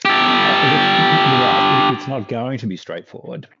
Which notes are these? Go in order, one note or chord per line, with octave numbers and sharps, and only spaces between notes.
G4 A4